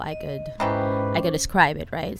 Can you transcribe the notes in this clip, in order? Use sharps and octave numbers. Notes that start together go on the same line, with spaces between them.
D#5
G#2 D#3 E3 C#4 G4 B4 C5 D6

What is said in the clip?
i could i could describe it right?